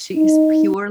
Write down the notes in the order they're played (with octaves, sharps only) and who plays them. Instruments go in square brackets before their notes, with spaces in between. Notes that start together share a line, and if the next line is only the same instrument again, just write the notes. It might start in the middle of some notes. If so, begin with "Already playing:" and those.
[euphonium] D#4